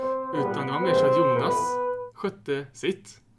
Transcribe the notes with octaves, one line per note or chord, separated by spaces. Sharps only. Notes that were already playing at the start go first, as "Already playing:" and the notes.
Already playing: C4 C5
A#1 A#2 G3 B3 B4
G#2 E3 G3 A#3 C4 C5
F2 C3 E3 A3 B3 B4